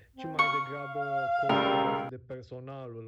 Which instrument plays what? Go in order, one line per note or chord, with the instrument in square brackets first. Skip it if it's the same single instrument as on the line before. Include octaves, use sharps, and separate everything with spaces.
[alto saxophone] C4
[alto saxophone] F5 [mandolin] C#6
[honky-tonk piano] C#2 [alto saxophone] G3 [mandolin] A#4